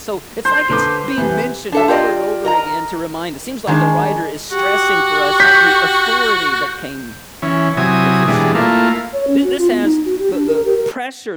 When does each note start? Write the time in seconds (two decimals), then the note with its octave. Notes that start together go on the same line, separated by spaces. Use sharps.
0.45 C5
0.70 D3 B4 D6
1.17 C3 E3 B3
1.72 D4 A4 E5
1.88 F4 G4 A4 D5 D#5
2.45 A#4 D#5 A#5
3.67 D#3 G#3 D4
4.51 F#4 G4
5.40 G6 B6
7.42 E3 C#4
7.77 C3 F#3 E4 G#5 D#6
8.28 B2 E3 G3 G#3 D4
8.55 A3 A#3 E4 F4
9.13 C#5
9.27 C#4
9.44 F#4
9.59 F4
9.71 B3
9.83 D#4
10.05 F#4
10.19 G4
10.33 D4
10.48 A#4
10.65 G4
10.77 A#4